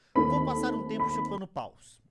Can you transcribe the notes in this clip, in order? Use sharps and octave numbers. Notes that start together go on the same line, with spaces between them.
D#2 D#3 A3 C4 B5
B5